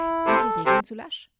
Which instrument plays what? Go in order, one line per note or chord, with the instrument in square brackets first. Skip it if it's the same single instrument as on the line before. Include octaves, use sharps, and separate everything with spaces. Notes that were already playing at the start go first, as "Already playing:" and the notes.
Already playing: [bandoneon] E4
[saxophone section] C3 [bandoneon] A4
[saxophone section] C3 [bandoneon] A4